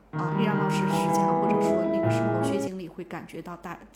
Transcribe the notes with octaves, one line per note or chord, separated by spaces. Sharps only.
D#3
G3
D#3
G3
E3
E3
B3
G#3
E4
E4
A#2
G#3
C#4